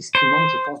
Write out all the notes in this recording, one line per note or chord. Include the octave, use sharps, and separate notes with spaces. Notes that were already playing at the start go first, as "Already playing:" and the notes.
C5